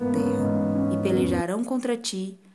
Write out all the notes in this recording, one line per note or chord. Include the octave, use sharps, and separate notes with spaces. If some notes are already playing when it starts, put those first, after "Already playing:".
Already playing: G#2 E3 A#3 B3
C#4
G#2 E3 D#4
C#4
E2 D#3 B3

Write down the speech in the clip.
terra. E pelejarão contra ti